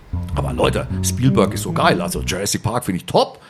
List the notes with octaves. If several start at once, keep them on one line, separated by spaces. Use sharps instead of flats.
F2
C#2
B3
B1
F#2
G3
G#2
E3
F#3
B1